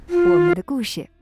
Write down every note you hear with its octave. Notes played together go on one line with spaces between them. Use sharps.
F4